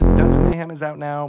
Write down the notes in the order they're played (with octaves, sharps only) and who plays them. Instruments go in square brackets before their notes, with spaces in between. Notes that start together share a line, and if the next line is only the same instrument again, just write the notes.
[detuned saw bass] F1